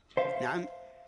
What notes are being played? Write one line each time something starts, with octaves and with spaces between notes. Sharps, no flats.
C5 E5 F5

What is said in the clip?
نعم.